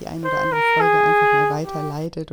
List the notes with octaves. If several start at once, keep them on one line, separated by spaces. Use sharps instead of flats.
C5
A#4
G#4
G4